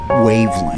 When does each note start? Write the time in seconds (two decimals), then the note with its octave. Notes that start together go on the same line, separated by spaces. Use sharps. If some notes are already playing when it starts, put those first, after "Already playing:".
Already playing: A#5
0.10 C#5 G#5
0.48 F5